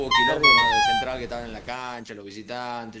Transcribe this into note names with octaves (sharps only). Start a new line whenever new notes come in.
C6
A#5
C#6
A#5
G#5
G5